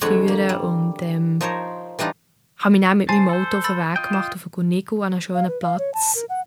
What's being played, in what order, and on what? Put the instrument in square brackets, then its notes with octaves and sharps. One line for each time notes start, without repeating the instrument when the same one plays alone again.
[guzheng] F2 D3 G#3 C#5 F#5
A#3
G3
F3 D#4 A#4 C5 C#5
E3 G3 D4 D#4 F4
[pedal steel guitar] C#3 C5 A5 [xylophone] G#5 C7
[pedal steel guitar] A4 C5
[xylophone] B5 E6 A6
[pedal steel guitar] F4 D#5 G5
[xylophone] E7
[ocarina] F5
B4
F5
C#5
A5
A#4
F#5